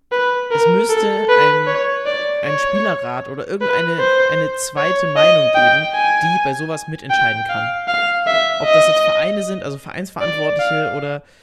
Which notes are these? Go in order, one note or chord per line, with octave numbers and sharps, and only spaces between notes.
B4
A#4
A4
B4
C#5
D5
C#5
B4
C5
C#5
D#5
G5
G#5
G5
F5
F5
E5
D#5
D5
F5